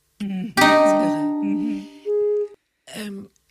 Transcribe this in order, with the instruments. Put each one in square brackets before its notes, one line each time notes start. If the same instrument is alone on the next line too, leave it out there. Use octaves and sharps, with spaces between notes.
[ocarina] D4 [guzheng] D#4 G4
[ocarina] G#4